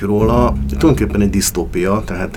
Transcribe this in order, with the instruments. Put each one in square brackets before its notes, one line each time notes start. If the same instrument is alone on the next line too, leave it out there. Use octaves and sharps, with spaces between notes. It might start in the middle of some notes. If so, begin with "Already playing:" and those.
[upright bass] G#1 C#2